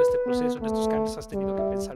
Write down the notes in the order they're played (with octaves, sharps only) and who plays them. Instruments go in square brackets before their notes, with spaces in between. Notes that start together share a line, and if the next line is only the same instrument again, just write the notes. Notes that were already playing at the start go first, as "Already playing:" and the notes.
Already playing: [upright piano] B4
[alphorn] B3
A3
G3
[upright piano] E5